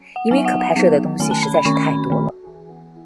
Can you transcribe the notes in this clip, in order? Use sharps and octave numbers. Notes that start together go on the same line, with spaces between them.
F#5
F#3 B3 D#4 G#5
E5
F#5
F#5
F#3 B3 D#4
D#3 A3 C#4 G#5
A5
B5
B5
D#3 A3 C#4 C#6
B5
D#3 A3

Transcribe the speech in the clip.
因为可拍摄的东西实在是太多了，